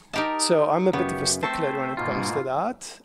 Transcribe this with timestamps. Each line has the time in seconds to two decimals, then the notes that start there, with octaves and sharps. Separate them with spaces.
0.13 D#4 G4 A#4 D#5 A5
0.93 F#2 C#3 B3 G4 C#6
1.43 A3 C4 C5 E5 A5 C#6
1.97 G#2 B2 A#3 F4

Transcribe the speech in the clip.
so I'm a bit of a stickler when it comes mm-hmm. to that.